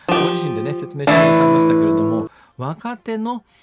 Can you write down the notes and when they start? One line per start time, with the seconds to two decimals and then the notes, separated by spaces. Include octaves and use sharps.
0.08 F3 G4
1.07 A2 E3 D4